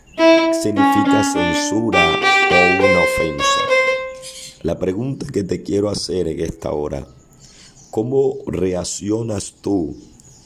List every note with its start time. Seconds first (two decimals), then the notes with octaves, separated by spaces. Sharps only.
0.18 E4
0.77 C#4
1.06 C#4
1.35 D4
1.93 G4
2.22 G4
2.51 G4
2.81 C5
3.39 C#5
3.69 C5